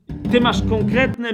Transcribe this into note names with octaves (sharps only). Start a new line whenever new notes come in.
A1 D2
G#1 F2
D2 F#3
B1 G2
C3 G#3
D1 A1